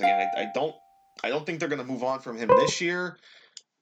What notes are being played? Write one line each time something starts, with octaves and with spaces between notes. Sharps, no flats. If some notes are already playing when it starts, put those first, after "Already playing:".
F5 G5
B4 C5